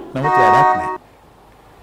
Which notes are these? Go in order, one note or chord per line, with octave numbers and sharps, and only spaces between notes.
D#4 F#4 D#5